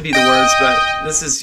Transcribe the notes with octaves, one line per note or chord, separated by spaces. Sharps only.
D#5 G5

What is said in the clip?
be the words but this is